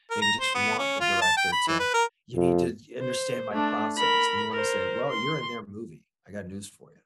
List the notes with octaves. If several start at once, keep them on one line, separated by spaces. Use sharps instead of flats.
A#4
A#5
C5
B3
C#4
F4
A5
G5
B5
E3
B4
A#4
F2
C5
A3 D4
A#4 B5
A#4 C5
C6